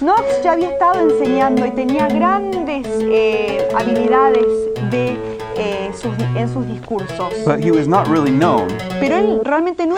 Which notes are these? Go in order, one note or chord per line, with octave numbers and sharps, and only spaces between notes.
C#4
B3
C#4
A3
B3
F#3
A3
B3
C#4
A3
B3
B3
A3
A3
B3
B3
C#4
B3
A3
F#3
A3
B2
B2
A2
A2
F#2
F#2
B2
B2
C#3
E3
F#3
A3
A3
E3
B2
A2
A2
C#3
A2
F#2
F#2
F#3
F#3
A3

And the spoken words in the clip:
Knox ya había estado enseñando y tenía grandes eh, habilidades de, eh, sus en sus discursos, But he was not really known pero él realmente no